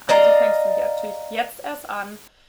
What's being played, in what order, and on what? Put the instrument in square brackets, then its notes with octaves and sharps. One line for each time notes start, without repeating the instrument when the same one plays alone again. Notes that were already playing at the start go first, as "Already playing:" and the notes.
[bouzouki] D5 D#5 F5 A#5